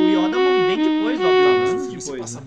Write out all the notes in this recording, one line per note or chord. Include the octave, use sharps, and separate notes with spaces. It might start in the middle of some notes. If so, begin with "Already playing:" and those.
Already playing: D#4
F#4
D#4
F#4